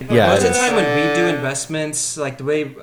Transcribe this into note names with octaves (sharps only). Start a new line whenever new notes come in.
G#3
C4
B3
B3
D3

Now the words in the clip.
Like, Yeah, most it of the time when we do investments, like the way